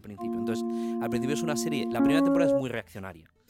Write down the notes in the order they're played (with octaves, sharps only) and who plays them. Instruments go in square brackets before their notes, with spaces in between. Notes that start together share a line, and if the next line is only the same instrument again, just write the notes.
[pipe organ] A#3 F4
[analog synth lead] C#4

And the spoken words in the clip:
principio. Entonces, al principio es una serie, la primera temporada es muy reaccionaria,